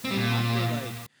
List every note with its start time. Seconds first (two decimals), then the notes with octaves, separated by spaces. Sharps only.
0.05 C4
0.11 G3
0.17 A#2